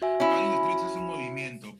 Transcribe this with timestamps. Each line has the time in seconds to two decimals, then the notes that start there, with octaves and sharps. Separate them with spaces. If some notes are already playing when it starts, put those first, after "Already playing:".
0.02 F#4 E5 G#5
0.20 C#4 E4